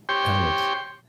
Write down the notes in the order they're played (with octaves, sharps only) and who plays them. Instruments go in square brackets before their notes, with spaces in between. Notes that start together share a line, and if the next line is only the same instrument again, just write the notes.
[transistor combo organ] G4 C#5 G5 C6